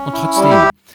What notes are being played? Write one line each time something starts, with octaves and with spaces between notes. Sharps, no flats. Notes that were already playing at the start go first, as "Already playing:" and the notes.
Already playing: C#4
E4
G3
G4